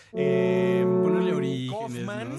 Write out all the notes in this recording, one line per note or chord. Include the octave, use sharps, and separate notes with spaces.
F#3 A3